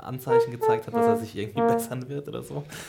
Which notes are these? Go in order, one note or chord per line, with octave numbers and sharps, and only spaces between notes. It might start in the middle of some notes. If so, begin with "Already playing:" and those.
A#4
A4
A#3
A#3